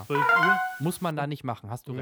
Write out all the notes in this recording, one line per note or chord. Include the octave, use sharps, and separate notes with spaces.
B4
A#4
F5
C6
F#5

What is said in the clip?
um 12 Uhr. Muss man da nicht machen, hast du Nee.